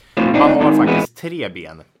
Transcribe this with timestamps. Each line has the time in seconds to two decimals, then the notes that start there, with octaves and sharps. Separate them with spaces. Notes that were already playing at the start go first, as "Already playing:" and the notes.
0.17 A2 C3 F3
0.34 C#2 C4 D4 D#4
0.61 G#2 C3 D#3
0.86 E3 G#3 B3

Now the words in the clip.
Mm. Man har faktiskt tre ben.